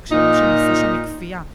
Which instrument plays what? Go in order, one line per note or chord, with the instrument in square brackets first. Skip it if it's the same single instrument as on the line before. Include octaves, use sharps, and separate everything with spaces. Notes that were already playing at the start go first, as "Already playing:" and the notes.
[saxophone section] A#2 D#4